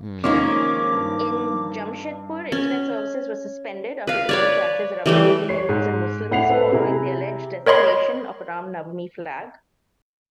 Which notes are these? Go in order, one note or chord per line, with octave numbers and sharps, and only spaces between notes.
D#3 F3 G#3 A#3 C#4 D#4 D6
G2
C#4
B4 F5
B4 C#5 D5
E3 G3 A3
C#5 C7
G#2
A2 F#5 C7 F7
C4 A4 B4
C3 E4 G#4 E5 A#5
A#4 C#5 D#5 B5 C6